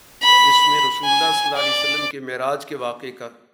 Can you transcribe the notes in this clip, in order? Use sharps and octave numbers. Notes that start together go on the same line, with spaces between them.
B5
G#5
D5